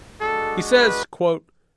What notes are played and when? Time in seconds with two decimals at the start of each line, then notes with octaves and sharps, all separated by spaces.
0.20 G#3 D4 F#4 A4
0.72 B4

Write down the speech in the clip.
He says, quote,